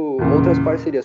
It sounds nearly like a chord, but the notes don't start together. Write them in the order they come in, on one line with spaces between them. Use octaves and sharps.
E2 A#2 C#3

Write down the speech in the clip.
outras parcerias.